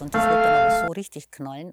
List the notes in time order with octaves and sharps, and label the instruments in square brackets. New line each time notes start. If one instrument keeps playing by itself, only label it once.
[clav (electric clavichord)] A3 [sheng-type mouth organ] F5